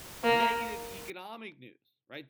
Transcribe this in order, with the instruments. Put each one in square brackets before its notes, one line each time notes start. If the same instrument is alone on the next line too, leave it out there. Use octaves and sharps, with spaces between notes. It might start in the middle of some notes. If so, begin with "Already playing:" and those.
[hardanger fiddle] A#3